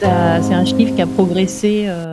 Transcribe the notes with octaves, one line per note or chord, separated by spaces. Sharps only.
F2 G#2 C3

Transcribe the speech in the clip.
C'est un chiffre qui a progressé